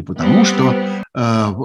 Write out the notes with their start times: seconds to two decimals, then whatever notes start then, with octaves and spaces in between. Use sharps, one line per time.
0.19 G3 B3 C4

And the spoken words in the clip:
потому, что э,